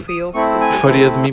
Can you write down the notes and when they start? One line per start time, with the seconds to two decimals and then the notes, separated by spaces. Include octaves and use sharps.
0.08 D#6
0.34 A3 C4 E4 C#6
0.61 G#5
0.85 A3 C4 E4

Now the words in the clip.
fui eu que. Faria de mim.